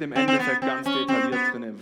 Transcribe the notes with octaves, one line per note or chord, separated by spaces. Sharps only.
C4
C4
B3
C4
C#4
C4
B3